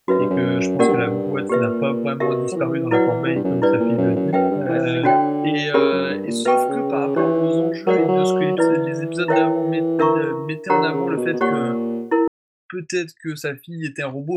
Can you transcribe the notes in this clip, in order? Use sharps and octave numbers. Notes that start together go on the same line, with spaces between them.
F#2 F#4 B4 E5
G2
F#2
A#2 C#4 G4 A#4 D5 F#5
G2
F#2
G2
A#2 G4 B4 E5
B2 G4 A#4 E5
F#3
E3
F#3 E4 B4 D5 F#5
E3
E3
G2
F#2
G2 E4 B4 D5
A#2
F#2
F#2
F#2 B4 E5 G5
G2
E3
E3
D3 D4 F#4 C#5 G5
C#3 D4 G4 A#4 E5 B5
F#2
G2
A#2
B2 B4 E5 G5 C#6
C#3
C#3
E3 D4 G4 C#5
F#3 A#4 D5 F#5
E3
F#3
E3 E4 B4 D5
E4 A#4 C#5 E5 G5
D4 A#4 E5 A#5 C#6
D3 G4 A#4 C#5 F#5 A#5
C#3
C#3
B2
B2
A#2 G4 C#5 F#5 C#6
E4 A#4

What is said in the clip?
et que je pense que la boîte n'a pas vraiment disparu dans la corbeille comme sa fille le dit. Euh, et, euh, et, sauf que par rapport aux enjeux et de ce que les, épisodes d'avant mettaient en avant le fait que peut-être que sa fille était un robot.